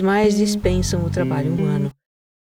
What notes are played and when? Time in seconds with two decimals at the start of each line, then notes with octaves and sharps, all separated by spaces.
0.24 G#3
0.64 F#1
0.88 G1
1.19 C3
1.58 G3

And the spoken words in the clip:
mais dispensam o trabalho humano.